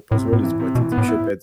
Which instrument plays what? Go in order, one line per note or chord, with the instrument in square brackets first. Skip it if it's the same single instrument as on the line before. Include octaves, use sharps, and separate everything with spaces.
[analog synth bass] A2 [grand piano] C3
[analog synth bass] A2 [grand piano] C3
[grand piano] E3
C3
[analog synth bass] B2 [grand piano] E3
[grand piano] B3
[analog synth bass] A2
[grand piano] E4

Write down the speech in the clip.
позволить платить еще 5